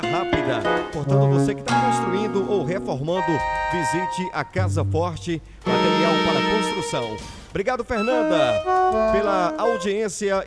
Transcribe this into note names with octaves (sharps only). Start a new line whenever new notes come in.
F4 F5 F#5
D4 E4 G#4
F3 D#4 F4 F#4 G#4 B4 D#5
C#3
B2 A#3 C#4 G#5
C5 D#5 G5 A#5
G2
F#3 G#3 D#4 A4 A#4
E6
D#4
D#5
F#4
A3
D#4
C5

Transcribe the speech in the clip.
rápida. Portanto, você que está construindo ou reformando, visite a Casa Forte, material para construção. Obrigado, Fernanda, pela audiência